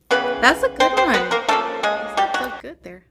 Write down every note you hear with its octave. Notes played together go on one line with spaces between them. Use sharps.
C#3 E3 G3 B3 B4
C4 C5
C4 C5
B3 B4
A#3 A#4
F3 A3 A#3 C#4 A4
G#3 G#4
G3 G4
F#3 F#4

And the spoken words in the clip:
That's a good one. You sound so good there.